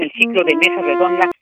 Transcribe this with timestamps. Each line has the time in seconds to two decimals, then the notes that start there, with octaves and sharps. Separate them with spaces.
0.17 A#3
0.43 F4
0.47 E4
0.64 F4
0.79 F4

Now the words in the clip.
el ciclo de mesa redonda